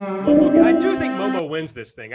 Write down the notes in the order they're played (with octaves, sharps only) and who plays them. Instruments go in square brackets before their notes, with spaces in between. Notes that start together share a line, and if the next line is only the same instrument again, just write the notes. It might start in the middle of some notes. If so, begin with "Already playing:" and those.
Already playing: [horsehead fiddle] G3
[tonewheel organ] D4
[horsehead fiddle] C4 [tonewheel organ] D#4
[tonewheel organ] E4